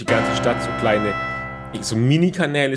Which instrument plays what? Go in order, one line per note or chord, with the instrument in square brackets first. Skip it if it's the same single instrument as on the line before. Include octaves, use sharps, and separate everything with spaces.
[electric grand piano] C2 C4 [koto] A#2 [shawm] E5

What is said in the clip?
die ganze Stadt so kleine, so Mini-Kanäle,